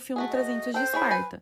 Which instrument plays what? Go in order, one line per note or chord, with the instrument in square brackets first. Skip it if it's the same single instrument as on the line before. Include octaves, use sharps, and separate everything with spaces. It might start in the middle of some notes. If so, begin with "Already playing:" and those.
[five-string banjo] A3 F#4 G#4
[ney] D#5
[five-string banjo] A4 G5 [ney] C5
[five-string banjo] E4 G#4 C#5
B4 G#5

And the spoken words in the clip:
filme 300 de Esparta.